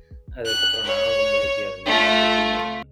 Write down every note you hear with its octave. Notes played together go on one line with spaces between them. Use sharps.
F#6
C#5
A3 F4